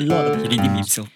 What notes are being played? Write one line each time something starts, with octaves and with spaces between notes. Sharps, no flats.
D3
D2
G2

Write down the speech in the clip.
a lot of the He redeemed himself